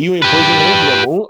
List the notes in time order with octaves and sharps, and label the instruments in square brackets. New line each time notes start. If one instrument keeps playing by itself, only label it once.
[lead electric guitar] G4 B4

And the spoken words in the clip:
you ain't pushing him to the moon?